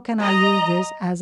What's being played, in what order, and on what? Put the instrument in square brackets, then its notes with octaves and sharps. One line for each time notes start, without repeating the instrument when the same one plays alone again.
[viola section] D#5 A#5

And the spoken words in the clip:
can I use this as